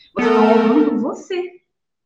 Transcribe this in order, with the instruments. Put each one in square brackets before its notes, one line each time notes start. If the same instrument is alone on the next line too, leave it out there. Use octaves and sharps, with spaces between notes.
[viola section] A3 A4 A#4 [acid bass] B3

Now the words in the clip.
Você está honrando você.